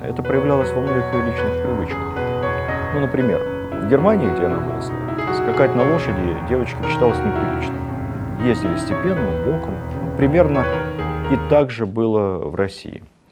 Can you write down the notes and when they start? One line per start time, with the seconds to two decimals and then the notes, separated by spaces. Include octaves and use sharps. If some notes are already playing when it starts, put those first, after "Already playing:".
Already playing: B2
0.09 E2
0.25 B4
0.35 E2 C#5
0.61 F#3 B4
0.86 B2 C#5
1.12 E2 C#5
1.38 E2 B4
1.64 F#1
1.90 F#1 G#4
2.16 B2 B4
2.42 E2 C#5
2.68 F#1 D#5
2.94 F#2 C#5
3.20 F#1 B4
3.46 F#1
3.71 C#3 E4
3.98 F#2 F#4
4.24 F#1 F#4
4.50 B2 E4
4.70 E4
4.76 C#2
4.89 D#4
5.02 C#2
5.08 E4
5.18 G#4
5.27 F#3 F#4
5.53 B2 G#4
5.79 C#2 C#5
6.06 D#2
6.31 E1
6.57 E1
6.83 D#3 A#4
7.09 D#2 F#4
7.35 E1 E4
7.61 F#2
7.88 G#1
8.13 G#1
8.39 E3 D#4
8.65 F#2 E4
8.91 G#1 C#5
9.16 D#2 B4
9.43 E3
9.68 E1
9.95 C#3
10.21 D#2
10.46 E3
10.54 C#5
10.63 B4
10.72 D#3 A#4
10.99 D#2 G#4
11.24 D#2 A#4